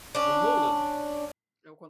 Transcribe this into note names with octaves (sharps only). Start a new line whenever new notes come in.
C#4 D4